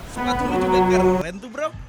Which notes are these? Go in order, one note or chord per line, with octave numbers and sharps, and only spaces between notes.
B3
F#3